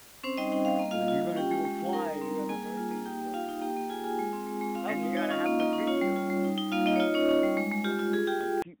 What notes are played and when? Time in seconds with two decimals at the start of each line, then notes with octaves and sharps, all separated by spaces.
0.24 C4 C#4 C5
0.37 G3 D#4 D#5
0.52 C#4 G5
0.65 G3 F5
0.79 A#3 D#5
0.91 A#3 F4 F5
1.08 F4
1.22 F4
1.36 C#4 G4 G5
1.51 G#3
1.65 G#3
1.79 C#4
1.93 D#4 A#4 A#5
2.07 G3
2.22 C4
2.36 G3
2.49 A#3 G#4 G#5
2.63 A#3 G#4 G#5
2.77 F4
2.91 A#3
3.05 D#4 G4 G5
3.20 A#3
3.33 D#4 F4 F5
3.49 D#4
3.61 A#3 G4 G5
3.77 A#3
3.90 F4 G#4 G#5
4.04 F4 G#4 G#5
4.19 G#3
4.33 C4
4.47 G#3
4.61 G#3
4.75 C4 F4 F5
4.89 G#3
5.03 D#4
5.13 D#4 C#5
5.22 D#5
5.31 C#4 F4 F5
5.46 A#3
5.59 A#3 D#4 D#5
5.73 C#4
5.87 C#4 F4 C#5
6.01 G3
6.16 F4
6.30 G3
6.44 D#4
6.58 D#4
6.72 A#3 F4 F5
6.86 A#3 D#4 D#5
6.96 C#5
7.00 D#4 F4 D#5
7.14 C#4 C#5
7.29 C#4
7.43 G3
7.57 G#3
7.71 G#3
7.84 F4 G4
7.99 F4
8.13 F4 G#4
8.27 F4 G4 G5
8.41 F4